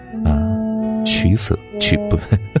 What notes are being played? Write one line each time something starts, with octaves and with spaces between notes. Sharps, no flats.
A3
G#3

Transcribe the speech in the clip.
啊取舍，取不